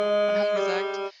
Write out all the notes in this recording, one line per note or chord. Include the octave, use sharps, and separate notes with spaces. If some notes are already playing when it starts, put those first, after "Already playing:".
Already playing: G#3
G3